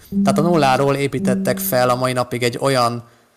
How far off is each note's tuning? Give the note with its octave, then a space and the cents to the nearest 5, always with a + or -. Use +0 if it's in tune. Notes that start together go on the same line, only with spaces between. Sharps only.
G3 +30
G3 -30